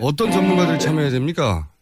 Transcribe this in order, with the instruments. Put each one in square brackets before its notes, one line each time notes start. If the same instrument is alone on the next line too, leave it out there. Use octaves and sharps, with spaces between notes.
[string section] C3 F3 D4 F4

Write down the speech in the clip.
어떤 전문가들이 참여해야 됩니까?